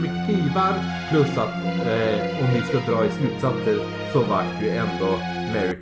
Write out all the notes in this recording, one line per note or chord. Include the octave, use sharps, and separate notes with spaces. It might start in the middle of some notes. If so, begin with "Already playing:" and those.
Already playing: F2 F3 F#5
G#5
F5
F#2 F3
B4
A#4
G#2 F3 A#4
D#5
F2 F3 G#5
F#5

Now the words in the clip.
med knivar. Plus att eh, om vi ska dra i slutsatser så vart ju ändå Mary